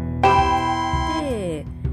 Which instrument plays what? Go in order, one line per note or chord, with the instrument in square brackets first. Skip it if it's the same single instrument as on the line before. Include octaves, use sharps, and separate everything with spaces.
[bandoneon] E4 C6 [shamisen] G4 [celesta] C5 B5 E7 [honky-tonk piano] G5